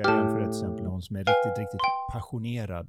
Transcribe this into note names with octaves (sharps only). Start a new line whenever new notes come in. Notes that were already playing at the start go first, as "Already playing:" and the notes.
A2 G4 A5 F6
B4 F5 G5 G#5
G5 C6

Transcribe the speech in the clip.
jag jämföra till exempel någon som är riktigt, riktigt passionerad.